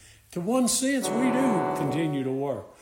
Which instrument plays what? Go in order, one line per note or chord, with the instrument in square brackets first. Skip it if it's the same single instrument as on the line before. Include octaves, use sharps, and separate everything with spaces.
[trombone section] E2 G#2 D3 [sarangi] F#3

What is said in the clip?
to one sense, we do continue to work,